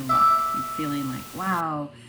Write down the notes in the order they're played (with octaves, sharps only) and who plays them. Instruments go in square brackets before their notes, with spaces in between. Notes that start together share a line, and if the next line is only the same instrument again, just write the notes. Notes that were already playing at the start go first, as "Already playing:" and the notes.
[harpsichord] E5 D6